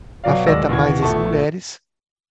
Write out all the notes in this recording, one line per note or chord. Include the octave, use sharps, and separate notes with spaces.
B2 F#3 D5 F5
D#1 D#2 G#3 D5 E6 A#6
D#2 B2 E3 G#6
A#1 A3 B3 A5 C#6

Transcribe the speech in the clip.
afeta mais as mulheres.